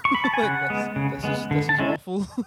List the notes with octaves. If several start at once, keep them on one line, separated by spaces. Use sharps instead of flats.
C#6
B5
A5
G#5
C#3 F#5
G#3 B3
C#3
G#3 B3
D3
A5
G#3 C#4 E4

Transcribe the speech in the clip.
like this this is this is awful